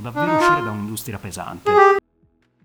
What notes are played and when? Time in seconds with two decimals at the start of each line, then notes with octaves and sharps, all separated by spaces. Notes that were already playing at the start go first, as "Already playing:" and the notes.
0.15 D4
0.26 D#4
0.40 F4
1.66 G#4
1.77 G4